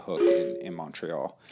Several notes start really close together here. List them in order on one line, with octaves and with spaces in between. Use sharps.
G#4 F4 A4 C#5